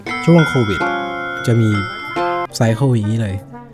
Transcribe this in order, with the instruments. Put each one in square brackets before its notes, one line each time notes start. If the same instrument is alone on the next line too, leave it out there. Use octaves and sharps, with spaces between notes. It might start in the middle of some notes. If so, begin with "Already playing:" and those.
[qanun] B3 G5 B5 [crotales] E6 C7 C#7
[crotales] F6 F#6
[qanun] F3 C#4 D6
[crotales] F#6
E6 C7
[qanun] F3 C5 A5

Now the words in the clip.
ช่วงโควิดอะจะมีไซเคิลอย่างนี้เลย